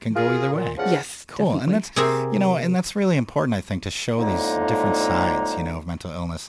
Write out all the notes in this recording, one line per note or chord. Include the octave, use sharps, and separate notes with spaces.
F4 G#4 A#4
A#2
E2 C#3 F3 A#4 D5 F#5
C3 C4 G#4 A#4 C5
F2 A2 D3 G#3 A#3 D#4